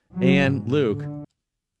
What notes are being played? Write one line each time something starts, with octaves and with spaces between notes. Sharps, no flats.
F#3
G#2
D3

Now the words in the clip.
and Luke.